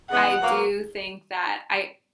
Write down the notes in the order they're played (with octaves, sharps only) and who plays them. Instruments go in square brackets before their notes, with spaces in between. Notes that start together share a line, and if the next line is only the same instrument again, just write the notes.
[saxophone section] C#3 E3 G#3 B3 [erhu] F#5
[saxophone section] B2 F#3 A#3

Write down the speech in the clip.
i do think that i